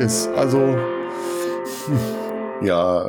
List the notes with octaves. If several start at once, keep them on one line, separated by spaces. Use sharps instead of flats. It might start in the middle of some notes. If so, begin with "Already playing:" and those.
Already playing: A3
F3
C4
F3
C3 F4
C3
F3
C3
C3
A3
C3
C3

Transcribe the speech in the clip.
ist. Also, hm. Ja,